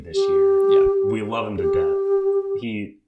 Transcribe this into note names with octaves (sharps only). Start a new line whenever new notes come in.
G4
G#4
G4